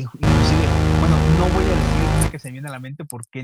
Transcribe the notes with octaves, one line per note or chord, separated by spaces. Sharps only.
G#1 D#2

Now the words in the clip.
inclusive, bueno, no voy a decirle una que se me viene a la mente porque